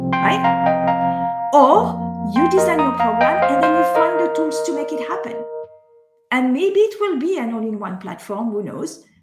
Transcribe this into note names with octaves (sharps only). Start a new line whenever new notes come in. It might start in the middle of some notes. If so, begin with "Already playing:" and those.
Already playing: C2 C3 F3 C4
G5 C6
F5 A#5
D#5 G5
F5 A#5
F2 F3 A#3
G5 C6
A#4 D#5
A#5 D#6
F5 A#5
D#5 G5
C5 F5
C5 F5
A#4 D#5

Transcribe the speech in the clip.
right? Or you design your program and then you find the tools to make it happen. And maybe it will be an all-in-one platform who knows